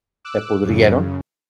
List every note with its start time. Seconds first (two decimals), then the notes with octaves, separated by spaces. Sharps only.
0.25 D6 E6 F#6
0.65 F#2 C#3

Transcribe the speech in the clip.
se pudrieron,